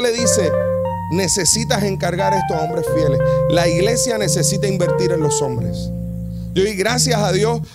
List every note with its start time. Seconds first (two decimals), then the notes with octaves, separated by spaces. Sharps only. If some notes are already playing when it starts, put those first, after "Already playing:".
0.18 G2 F3 C5
0.25 D5
0.32 C5
0.39 D5
0.46 C5
0.54 D5
0.61 C5
0.85 A#5
1.52 D#2 D3 F3
2.19 A5
2.36 G5
2.53 F5
2.70 A#4
2.86 C2 C3 D#3 C5
3.20 C5
4.21 D2 D3 F3
4.83 C5
4.88 A#4
5.21 A4
5.54 C2 A#2 F3
6.88 D#2 D#3